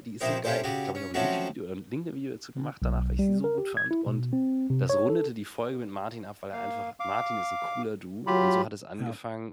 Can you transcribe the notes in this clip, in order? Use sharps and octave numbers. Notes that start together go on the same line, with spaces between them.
A#1 C3 D#4 E4 G4 C5
C#4 E4 F4 G4 A4 C5
C#3 F#4 G4
C#4
F3 F#3 A3 C4 C#4 F#4
B1
G3
A#4
G4
G#6
E4
B2
C4
C3
C#5
A4
A#3 F5
F5 D6
F#3 F4 G4 B5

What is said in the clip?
die ist so geil. Ich habe, glaube ich, auch ein YouTube-Video oder ein LinkedIn-Video dazu mhm. gemacht danach, weil ich sie so gut fand und das rundete die Folge mit Martin ab, weil er einfach, Martin ist ein cooler Dude und so hat es angefangen.